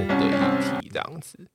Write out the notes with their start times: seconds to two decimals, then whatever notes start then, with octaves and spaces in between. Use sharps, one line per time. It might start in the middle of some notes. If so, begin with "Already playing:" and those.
Already playing: G3 F4
0.09 C2 C#4
0.33 C#4
0.41 C2 C4